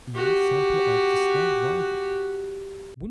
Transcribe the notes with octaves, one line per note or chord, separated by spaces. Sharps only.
F#4 G4